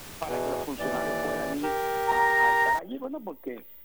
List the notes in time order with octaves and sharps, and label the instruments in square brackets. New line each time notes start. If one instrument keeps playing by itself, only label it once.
[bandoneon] E2 B2 E3
D#2 E3 D5
G4 A#4
[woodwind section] A#5